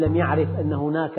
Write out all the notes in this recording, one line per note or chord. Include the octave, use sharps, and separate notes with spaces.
G2 E3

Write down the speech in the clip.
لم يعرف أن هناك